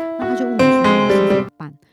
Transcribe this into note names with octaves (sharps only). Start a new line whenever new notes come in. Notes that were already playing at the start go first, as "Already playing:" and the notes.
Already playing: E4
F#4
C4
G#3
G3
G3